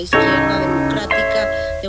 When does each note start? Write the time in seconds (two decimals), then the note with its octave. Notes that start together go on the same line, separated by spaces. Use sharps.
0.13 A1 C#3 D#4 A4 C#5
1.11 C#5 E5 C6